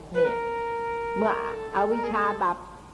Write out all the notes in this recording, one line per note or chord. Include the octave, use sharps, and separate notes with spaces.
B4
A#4
A4
A4
A#4
G#4
A4